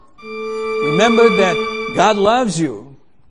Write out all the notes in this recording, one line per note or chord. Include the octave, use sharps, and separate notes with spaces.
A3 D6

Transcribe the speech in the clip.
Remember that God loves you.